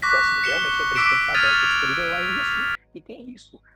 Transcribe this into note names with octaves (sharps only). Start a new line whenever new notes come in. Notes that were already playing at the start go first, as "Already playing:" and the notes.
C#6 D6 F#6 A#6 B6
C#7 E7 G7
D6 E6 B6 C#7 D7 E7
D#6 F6 G#6 A6 D#7 F7